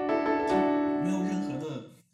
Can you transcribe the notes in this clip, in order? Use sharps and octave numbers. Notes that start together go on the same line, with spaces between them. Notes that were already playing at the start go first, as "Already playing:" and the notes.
Already playing: D4 F#4
E4 A4
E4 A4
A4
D4 F#4